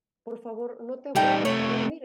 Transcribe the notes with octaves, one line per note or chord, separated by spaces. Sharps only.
G3 A3 D#4 G5
C3 A3 C#5